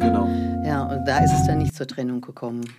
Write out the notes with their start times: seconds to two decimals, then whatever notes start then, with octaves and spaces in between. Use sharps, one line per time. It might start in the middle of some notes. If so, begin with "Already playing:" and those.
Already playing: F2 F3 A#3 F5
1.17 F#1 F2 D#3 F#3 F#5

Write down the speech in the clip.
Genau. Ja, und da ist es dann nicht zur Trennung gekommen.